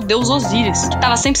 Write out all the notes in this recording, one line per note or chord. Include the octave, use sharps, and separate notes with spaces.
C3
A#5
F5 A5
F2
G5 A#5
F2
F5 A5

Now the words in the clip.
deus Osíris, que tava sempre